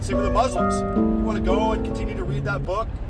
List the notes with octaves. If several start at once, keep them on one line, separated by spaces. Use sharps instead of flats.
B3 C#5 D5
G3 D#5 F5
A3 E4
C4 A4 A#4
C#5
C#3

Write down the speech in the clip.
Same with the Muslims. You want to go and continue to read that book,